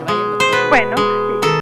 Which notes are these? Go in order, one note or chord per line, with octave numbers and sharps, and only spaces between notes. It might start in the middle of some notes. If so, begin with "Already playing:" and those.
Already playing: B2
G#3
C5
B2 B4
G#3
D#3 A4